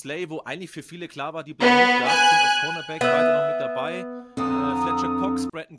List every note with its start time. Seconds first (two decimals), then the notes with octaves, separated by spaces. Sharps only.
1.61 B3
2.07 G#5 F#6
3.01 B3 E5
4.37 F2 D3 C4 A#5 D#6